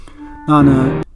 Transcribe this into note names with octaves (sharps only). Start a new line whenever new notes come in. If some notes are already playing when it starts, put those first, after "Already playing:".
D4
D#2 A2 C#3 F4
A#1 D#3 G4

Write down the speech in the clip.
那呢，